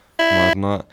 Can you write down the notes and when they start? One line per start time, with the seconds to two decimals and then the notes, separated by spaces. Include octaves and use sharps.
0.19 E4